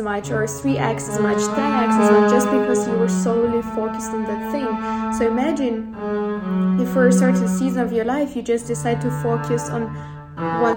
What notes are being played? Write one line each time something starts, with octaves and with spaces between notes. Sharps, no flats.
C#3
C#3
G#3
A3
G#3
G#3
F#3
A3
G#3
F#3
F#3
D3
E3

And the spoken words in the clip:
much or 3x as much 10x as much just because you were solely focused on that thing. So imagine if for a certain season of your life you just decide to focus on one